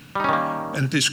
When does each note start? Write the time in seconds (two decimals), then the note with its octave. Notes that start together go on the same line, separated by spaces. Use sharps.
0.15 G3
0.20 D#4
0.24 C#4
0.29 D#3
0.33 A#3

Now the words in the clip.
En het is